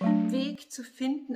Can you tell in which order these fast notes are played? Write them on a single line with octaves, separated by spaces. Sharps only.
F#3 A3 D4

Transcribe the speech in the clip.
Weg zu finden.